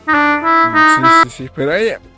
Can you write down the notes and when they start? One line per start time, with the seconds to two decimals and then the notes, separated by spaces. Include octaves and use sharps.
0.08 D#4
0.14 D4
0.44 E4
0.74 D#4
1.03 E4